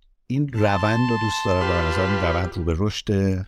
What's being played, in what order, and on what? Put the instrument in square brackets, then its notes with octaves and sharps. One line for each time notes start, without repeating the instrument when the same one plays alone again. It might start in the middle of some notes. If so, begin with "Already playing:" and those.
[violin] A5 C6
[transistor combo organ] F4 B4 [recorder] G4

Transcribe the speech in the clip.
این روند رو دوست دارم و به نظر این روند رو به رشد